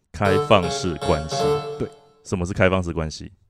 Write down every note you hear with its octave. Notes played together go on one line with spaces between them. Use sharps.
D3
C#3
C#3
C#3
D3